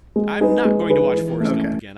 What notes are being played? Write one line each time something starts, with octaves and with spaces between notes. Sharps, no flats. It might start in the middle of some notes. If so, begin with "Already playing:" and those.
G#3
D#4 G#4 B4
G#3
D#4 G#4 B4
E3
A3 C#4